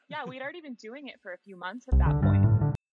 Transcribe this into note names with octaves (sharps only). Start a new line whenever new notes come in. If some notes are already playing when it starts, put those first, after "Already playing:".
C2
D3
G2
A2
D3